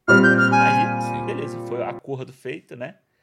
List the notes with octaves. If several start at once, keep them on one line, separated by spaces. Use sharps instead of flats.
A#2 G3 C4 F6
G6
F6
G#5